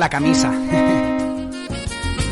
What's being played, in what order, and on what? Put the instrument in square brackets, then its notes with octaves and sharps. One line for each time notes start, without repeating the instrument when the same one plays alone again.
[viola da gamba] C4 D#4
C4 D#4